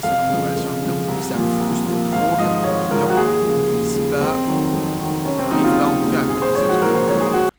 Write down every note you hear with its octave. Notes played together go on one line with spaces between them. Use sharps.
F2 F5
C#3 F3
F2
C#3 F3
C2
A#2 F3
C2
A#2 F3
G#1 F5
G#2 F3 D#5
G#1 C#5
G#2 F3 A#4
F#4
D#2 G#4
F3
C#3
D#2
C#3 F3
F2 C4
D#3 F#3
F2
D#3 F#3
F1 C#4
C4
D#2 C#3 F#3 D#4
F4
F1
D#2 C#3 F#3
A#1 G#4
C5
G#2 F3 C#5
F#4
A#1 A#4
C5
G#2 F3 C#5
G#4
F#4